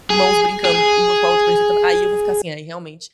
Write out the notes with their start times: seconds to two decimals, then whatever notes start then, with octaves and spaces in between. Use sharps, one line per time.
0.10 G#4
0.65 G#4